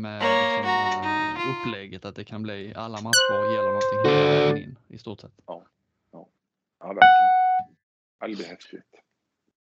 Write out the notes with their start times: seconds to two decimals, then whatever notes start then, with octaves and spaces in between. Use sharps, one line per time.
0.20 A#3 C#5
0.63 F#4 A#5
1.02 D#4
1.38 F4
3.13 C5 F#6
4.05 D3 F#4 D5
7.02 F#5